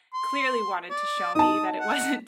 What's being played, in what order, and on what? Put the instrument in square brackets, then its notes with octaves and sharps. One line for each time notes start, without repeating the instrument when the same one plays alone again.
[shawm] C6
D5
[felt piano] D#4 A5 [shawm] D#6
[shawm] F#5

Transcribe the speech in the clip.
clearly wanted to show me that it wasn't